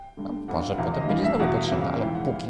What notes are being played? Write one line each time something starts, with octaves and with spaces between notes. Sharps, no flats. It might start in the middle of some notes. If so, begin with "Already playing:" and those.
Already playing: G5
G2 D3
F2 D3 F#5
F5
F#5
E2 C3 E3 F5
D#5
G2 E3 F5
E5
E2 B2 F#5
F5
F2 C#3 E3 E5
F5
G#2 E3 G5
F#5
F5
E3